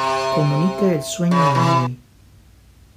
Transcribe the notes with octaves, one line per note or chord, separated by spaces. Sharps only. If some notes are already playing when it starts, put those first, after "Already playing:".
Already playing: C3
C#3
E3